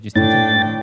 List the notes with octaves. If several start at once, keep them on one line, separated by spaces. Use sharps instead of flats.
A2 D4 G5 A6